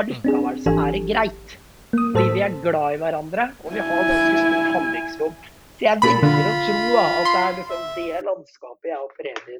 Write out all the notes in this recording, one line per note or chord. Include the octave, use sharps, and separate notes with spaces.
C4 D4 G#4
G#1 E3 D4 G4 A4 G#5
A#3 D#6
A2 A4 C5 A5 E6 B6
E4 G#5
A#2 A4 B5
D3 F4 B5
C6
E5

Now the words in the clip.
allikevel så er det greit. Fordi vi er glad i hverandre, og vi har ganske stort handlingsrom. Så jeg velger å tro da, at det er liksom det landskapet jeg opererer i